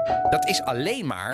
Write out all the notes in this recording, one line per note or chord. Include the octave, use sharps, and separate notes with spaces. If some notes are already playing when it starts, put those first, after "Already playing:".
Already playing: E5
F#5
F#5